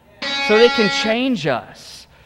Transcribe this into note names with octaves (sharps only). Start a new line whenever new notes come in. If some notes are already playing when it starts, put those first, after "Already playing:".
C#4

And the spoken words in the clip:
so that it can change us,